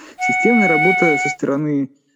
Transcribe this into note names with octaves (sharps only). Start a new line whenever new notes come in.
F#5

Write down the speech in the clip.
Системная работа со стороны